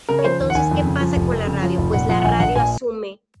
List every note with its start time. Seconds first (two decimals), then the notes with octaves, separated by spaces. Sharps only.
0.09 C#3 A#4
0.19 C#5
0.25 F3 C5
0.40 D#2
0.50 F#5
0.55 D#2 G#5
0.71 F2
0.85 C#3
1.01 F3
1.16 F1
1.32 F2
1.47 C#3
1.63 F3
1.78 F1
1.93 A#2 F#5
2.09 F3 F#5
2.20 F#5
2.24 A#1 G#5
2.40 A#1 F#5
2.56 A#2 G#5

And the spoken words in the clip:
Entonces, ¿qué pasa con la radio? Pues la radio asume